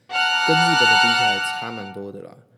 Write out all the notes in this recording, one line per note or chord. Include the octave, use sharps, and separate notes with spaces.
F#5 A5 A#5 D6 F6 F#6